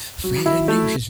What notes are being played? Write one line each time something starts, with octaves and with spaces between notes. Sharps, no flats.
F#3
E4
A3